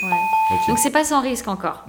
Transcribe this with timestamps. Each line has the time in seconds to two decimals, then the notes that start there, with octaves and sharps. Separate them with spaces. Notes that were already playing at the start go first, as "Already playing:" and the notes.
Already playing: D#7
0.12 A5
0.33 A5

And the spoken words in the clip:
Ouais. Donc c'est pas sans risque encore.